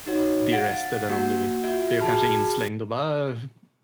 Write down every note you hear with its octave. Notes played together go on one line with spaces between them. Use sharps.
D#4 F#4 C#5
F5 F#5 A6 D7
F5
A#3 F#4 F#5
F4 F#4 E5
F#4 G#4 A5 B5 F6 G#6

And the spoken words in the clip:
Dear Esther där de blir, blir kanske inslängd och bara